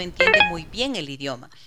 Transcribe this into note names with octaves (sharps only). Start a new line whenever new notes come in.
C5
A4
D#5
G#5